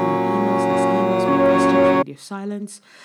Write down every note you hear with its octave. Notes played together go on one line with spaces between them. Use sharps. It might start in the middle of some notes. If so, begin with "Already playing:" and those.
Already playing: A#2 F#3 C#4
C#4 C#5